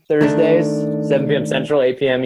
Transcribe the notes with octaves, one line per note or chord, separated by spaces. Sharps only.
D#3 A3 D4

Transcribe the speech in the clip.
Thursdays, 7 p.m. Central, 8 p.m.